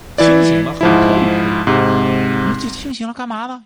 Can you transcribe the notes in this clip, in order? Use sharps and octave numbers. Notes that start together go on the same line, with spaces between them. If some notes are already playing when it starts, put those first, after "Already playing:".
E3 E4 D5
G#2 F3 E4
G#2 C3